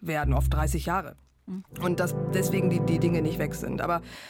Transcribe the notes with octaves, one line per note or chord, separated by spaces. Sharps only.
C2
A#1 D3 F3 G3 B3